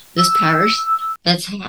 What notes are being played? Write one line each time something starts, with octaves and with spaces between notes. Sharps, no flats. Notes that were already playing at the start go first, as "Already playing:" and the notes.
E6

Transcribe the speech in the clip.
this parish that's